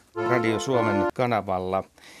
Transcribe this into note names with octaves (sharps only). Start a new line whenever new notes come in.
A2 F4 A4
G#3 B3
A2 D4 F4